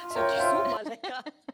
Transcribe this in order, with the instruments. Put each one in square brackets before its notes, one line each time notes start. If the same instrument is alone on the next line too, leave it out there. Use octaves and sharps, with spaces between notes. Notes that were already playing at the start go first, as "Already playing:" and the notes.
Already playing: [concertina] F4
[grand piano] E5
[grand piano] A#4 C#5 [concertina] G5
[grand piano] F5
[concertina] F4 [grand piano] C5 E5